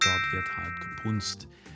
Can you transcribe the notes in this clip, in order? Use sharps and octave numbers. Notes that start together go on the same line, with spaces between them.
E6 G6 A#6 C7 D7 E7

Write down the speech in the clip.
Dort wird halt gepunzt.